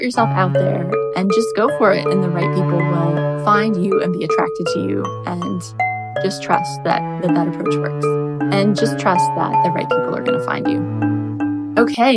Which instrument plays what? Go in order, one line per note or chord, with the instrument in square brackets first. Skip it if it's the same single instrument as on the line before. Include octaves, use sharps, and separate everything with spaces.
[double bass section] C#3 [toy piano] G#5
[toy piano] C#5
A4
A4
[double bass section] D3 [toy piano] D5
[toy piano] A4
F#4
F#4
D5
A4
A4
A4
[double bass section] A2 [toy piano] B4
[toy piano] C#6
[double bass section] A2 [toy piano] C#6
[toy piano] F#5
[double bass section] C#3 [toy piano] D5
[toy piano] G#5
[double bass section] E3 [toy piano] G#5
[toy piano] D4
[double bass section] D3 [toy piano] A4
[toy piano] A4
[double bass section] C#3 [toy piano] D4
[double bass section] C#3 [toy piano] D5
[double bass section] C#3 [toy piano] A5
[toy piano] A5
[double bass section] B2 [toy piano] B4
[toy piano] B4
[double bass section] A2 [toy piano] D4
[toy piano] D4
[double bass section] A2 [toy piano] D4
[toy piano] D4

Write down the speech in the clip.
yourself out there and just go for it. And the right people will find you and be attracted to you. And just trust that that, that approach works and just trust that the right people are going to find you. Okay,